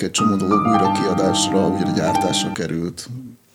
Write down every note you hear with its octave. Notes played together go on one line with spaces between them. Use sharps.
G2 D#6
D#3 D6
F5
G5
G2 A5
D#3
G2
D#3
A5
G2 G5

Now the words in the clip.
egy csomó dolog újra kiadásra, újra gyártásra került,